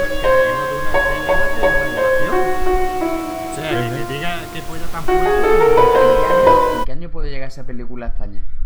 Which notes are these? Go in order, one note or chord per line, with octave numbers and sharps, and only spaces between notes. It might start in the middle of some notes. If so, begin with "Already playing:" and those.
Already playing: C#5
C5
C#5
C#5
C#5
C5
F#4
F#4
E4
F4
F#4
G#4
A4
A#4
B4
C5
C5
B4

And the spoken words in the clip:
Coño, que venimos de una escena en la que hay una violación. O sea, Sí, que, sí. que diga que polla tan fuerte no hay ningún tipo ¿En de qué, problema. año, ¿En qué año puede llegar esa película a España?